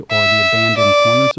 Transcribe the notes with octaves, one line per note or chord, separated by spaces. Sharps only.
E5
D5